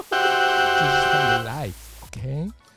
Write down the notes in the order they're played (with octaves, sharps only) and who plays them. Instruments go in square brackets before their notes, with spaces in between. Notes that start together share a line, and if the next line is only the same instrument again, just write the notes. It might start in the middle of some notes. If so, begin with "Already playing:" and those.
[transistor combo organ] F#4 G4 C5 E5 F#5 G5